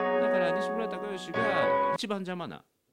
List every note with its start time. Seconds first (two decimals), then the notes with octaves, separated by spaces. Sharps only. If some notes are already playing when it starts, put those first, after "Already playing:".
Already playing: F#3 B3 D#4 G#4 C#5
1.34 G#3 C#4 F#4 C#5
1.51 C#5
1.62 B4